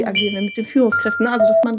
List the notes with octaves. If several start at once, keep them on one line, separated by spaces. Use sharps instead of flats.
D7 F#7 G7
F6
E5